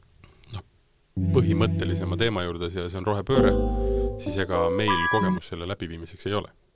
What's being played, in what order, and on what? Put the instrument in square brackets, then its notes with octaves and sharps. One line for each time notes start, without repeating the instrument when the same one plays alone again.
[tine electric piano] F#2 [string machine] E3
[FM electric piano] G#1 G#2 A#3 B3 G4 C5
D4
B4
B5 D6 G#6
F#3